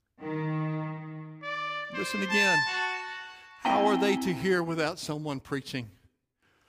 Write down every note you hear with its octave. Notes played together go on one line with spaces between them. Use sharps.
D#3
D5
C5
A5
F#4
C4 E4 E5 G5 G#5 A#5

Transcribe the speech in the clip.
Listen again. How are they to hear without someone preaching?